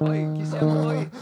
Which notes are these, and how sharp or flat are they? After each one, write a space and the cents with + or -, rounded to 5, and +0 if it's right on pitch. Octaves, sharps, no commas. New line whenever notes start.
D#3 -15
D#3 -15